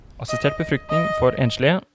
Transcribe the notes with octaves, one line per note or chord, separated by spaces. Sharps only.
D#5
D#5